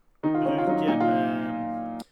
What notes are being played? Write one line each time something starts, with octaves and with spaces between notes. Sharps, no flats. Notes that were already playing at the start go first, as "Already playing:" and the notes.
D#3 D#4
F4
C#4 D#4
F4
F#3 D#4
A#2 D#4
F4